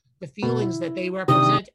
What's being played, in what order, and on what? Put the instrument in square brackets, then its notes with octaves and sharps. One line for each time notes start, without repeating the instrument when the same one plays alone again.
[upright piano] B2
E4
[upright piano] C3 D#3 D4 [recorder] D#6